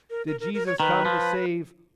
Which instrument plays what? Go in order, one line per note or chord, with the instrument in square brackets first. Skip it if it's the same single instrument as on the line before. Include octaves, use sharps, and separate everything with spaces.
[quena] A#4
A#4
A#4
A#4
C#5
[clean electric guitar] D#3 [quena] B4
[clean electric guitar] F3